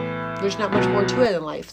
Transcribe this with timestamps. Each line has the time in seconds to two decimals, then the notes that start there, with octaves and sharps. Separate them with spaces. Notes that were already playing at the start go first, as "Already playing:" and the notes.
Already playing: A2 E3 B3 E4
0.73 C#2 B2 F#3 B3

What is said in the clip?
there's not much more to it in life.